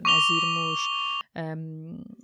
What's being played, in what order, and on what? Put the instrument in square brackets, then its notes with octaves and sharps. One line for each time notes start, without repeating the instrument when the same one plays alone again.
[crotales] C#6 D6 F7 G7